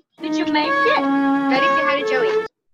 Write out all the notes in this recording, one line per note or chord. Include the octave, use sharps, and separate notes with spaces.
D#4
C#5
C#4
C#5
A4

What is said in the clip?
Did you make it? Ready? Say hi to Joey.